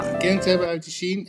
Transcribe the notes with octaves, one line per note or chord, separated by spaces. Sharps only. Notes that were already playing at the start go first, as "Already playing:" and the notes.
Already playing: E2 C3 G3 D4 D5
E5
C5
C5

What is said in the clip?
gekend hebben uit die scene.